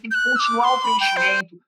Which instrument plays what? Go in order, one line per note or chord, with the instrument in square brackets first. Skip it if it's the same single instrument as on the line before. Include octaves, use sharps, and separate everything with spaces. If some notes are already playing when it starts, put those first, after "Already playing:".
[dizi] G6
F#6
E6
D6
D6
C6
B5
G5
C5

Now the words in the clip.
tem que continuar o preenchimento.